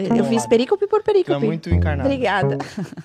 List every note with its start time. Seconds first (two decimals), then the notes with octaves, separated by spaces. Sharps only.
0.10 A#3
0.37 A5
1.71 F2
2.26 C#7
2.42 C#3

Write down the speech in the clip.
Muito eu bom, fiz perícope por Tu é perícope. muito encarnado. Obrigada.